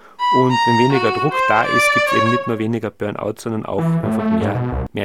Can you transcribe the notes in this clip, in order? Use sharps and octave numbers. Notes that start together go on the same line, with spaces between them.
B5
A#5
F#4
C5
D5
C#5
E3
A2
A3
G#2
B2
C2